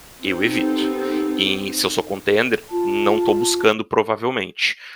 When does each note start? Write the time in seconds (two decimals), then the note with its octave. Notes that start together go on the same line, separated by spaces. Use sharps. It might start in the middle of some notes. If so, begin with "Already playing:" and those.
0.23 B3 C4 D#4 G4 A4
2.69 F4 A5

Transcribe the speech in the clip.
eu evito. E se eu sou contender, não estou buscando provavelmente.